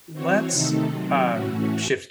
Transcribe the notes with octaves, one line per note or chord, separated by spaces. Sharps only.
E3 C4 F#4 C#5
C3 D#3 A3 D#4 A4
C3 D#3 F#3 C4
A2 E3 A3 C#4 F#4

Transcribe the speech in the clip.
let's um, shift